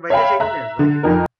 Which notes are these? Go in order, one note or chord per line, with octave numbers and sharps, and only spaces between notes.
C#5 E5 F5 G5 B5
E5 A#5 F#6
D3
F2 D#4 A#4